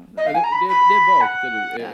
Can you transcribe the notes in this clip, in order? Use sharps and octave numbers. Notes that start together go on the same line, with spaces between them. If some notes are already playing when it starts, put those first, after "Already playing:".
D#5
F5
G#5
A#5
B5
B5
F#5